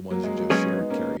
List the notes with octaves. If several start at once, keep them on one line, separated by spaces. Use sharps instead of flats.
F#3 A#3
G#3
F#3 A#3
F#3 G#3 B3 C#4 G#4 C#5
B3 D#4
A#3 C#4